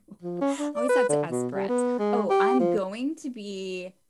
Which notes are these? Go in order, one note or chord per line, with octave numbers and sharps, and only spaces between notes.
F3
C#4
D4
D5
B4
D3
B2
G3
B3
G#3
G4
F3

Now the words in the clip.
I always have to ask Brett. Oh, I'm going to be